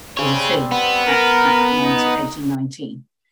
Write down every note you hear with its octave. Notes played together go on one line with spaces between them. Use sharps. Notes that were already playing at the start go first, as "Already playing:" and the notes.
G3 C4 G#4 C#5
B3
A#4
D#4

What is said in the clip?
was a thing at at, at 19, 18, 19.